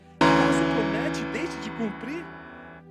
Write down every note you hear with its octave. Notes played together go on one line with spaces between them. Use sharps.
D2 E3 C#4 A#5 C6